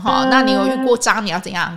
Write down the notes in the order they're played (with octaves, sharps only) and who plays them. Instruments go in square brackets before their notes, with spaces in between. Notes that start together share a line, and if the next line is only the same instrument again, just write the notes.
[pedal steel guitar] C4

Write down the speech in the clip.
哈，那你有遇过渣，你要怎样？